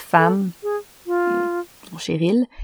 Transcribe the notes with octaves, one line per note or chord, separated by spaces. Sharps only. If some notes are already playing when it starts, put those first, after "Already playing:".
A4
G#4
F4